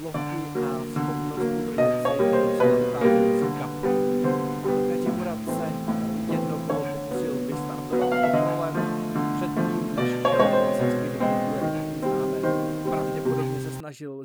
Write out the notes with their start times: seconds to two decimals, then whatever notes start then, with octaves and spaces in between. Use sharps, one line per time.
0.14 D3 D5
0.55 F#3 A#3
0.96 D3
1.37 F#3 A#3
1.78 B2 D#5
2.05 C#5
2.19 G3 A#3
2.33 C5
2.60 B2 B4
3.01 G3 A#3
3.42 D3
3.83 G3 B3
4.24 D3 C5
4.65 G3 B3
5.06 A2
5.47 E3 A3 C4
5.88 A2
6.29 E3 A3 C4
6.70 D3 C#5
7.11 F#3 B3
7.52 D3
7.92 F#3 B3
8.01 F#5
8.12 F5
8.23 E5
8.33 D3 D#5
8.74 F3 A3
9.15 D3
9.56 F3 A3
9.98 B2 D5
10.25 C#5
10.32 C5
10.38 G#3 C4 C#5
10.53 C5
10.80 B2
11.20 G#3 C4
11.61 D#3
12.02 G3 C4
12.43 D#3 C5
12.85 G3 C4
13.25 C3